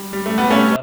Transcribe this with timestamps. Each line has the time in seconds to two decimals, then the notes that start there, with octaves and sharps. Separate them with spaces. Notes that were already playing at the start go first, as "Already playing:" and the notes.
Already playing: G3
0.13 G3
0.26 A3
0.38 G3 B3
0.50 A3 C#4